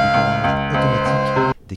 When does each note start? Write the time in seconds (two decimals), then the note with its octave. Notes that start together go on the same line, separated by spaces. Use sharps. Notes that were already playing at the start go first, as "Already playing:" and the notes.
Already playing: C#2 F5
0.14 C#2
0.44 C#2
0.74 C#2 C5
1.05 C#2
1.36 C3